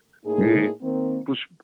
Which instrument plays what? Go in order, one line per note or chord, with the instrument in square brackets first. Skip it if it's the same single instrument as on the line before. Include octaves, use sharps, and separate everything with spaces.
[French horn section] A2 A#3 D#4 G#4
D#3 A#3 C4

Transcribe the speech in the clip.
eh, pues